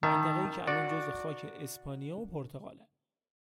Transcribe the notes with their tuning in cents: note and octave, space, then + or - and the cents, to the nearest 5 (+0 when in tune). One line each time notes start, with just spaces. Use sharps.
D#3 +0 E5 +35 A5 -5
F#4 -15 D5 +0